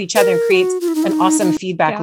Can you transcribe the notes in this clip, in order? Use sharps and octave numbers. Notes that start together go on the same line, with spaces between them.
B4
A#4
F#4
F4
E4
D#4
E4
D#4
D#4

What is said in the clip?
each other and creates an awesome feedback Yeah.